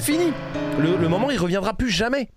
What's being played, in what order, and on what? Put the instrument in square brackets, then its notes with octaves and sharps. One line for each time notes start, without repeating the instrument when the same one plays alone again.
[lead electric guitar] C#3 E3 [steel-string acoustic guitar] C5
[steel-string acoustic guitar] D4 G#4 D#5